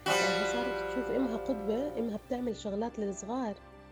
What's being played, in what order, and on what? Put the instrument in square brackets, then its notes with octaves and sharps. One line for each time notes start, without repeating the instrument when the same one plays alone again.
[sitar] F3 G3 F#4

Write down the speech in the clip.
لأنها صارت تشوف إمها قدوة إمها بتعمل شغلات للصغار.